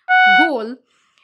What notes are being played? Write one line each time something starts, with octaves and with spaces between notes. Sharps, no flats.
F#5